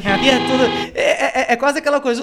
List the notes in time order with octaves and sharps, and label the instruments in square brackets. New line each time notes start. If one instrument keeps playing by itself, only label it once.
[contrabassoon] E2 [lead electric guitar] G4 G#4